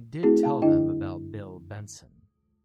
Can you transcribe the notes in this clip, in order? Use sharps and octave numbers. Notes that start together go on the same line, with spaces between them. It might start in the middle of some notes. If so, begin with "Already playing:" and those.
A3 C4 E4 F#4 G#4
F5 G5 A5
F#2 D3 D4 E4 D#5 G5